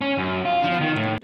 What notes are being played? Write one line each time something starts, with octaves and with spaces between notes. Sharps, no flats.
C#4
F#2
F4
F3
D#3
A2